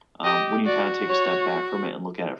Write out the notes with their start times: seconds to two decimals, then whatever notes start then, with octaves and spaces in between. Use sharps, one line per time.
0.24 G4 D#5
0.66 F#4 D5
1.08 C#5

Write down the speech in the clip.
um, when you kind of take a step back from it and look at it